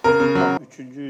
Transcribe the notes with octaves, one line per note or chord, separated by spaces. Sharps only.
C#3 A#4
C#3
F#3